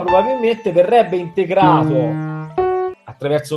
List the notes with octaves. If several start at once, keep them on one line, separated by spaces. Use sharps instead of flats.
A5
D#3
F#4